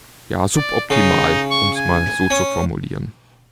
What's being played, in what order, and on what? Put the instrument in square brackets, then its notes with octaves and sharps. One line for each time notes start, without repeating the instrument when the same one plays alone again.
[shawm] D5
[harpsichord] C#3 [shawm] D#4
[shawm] C#6
G#5
[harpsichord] C#4